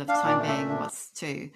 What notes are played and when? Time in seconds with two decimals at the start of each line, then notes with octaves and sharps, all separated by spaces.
0.09 D4 F5
0.23 A#2
0.28 D5
0.38 A3
0.48 E5
0.53 A#2
0.69 D4